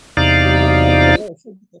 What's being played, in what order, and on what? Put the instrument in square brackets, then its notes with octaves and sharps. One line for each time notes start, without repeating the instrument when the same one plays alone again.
[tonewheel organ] E2 C3 D#4 D5 F5